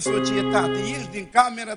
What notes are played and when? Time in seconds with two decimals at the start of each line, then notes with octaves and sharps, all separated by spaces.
0.06 C3 C4 G4 G#4 C5 C7